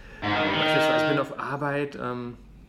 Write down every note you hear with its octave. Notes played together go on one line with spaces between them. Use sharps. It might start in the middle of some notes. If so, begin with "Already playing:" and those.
G#2
D#3
G2
D#3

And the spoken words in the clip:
beispielsweise bin auf Arbeit, ähm,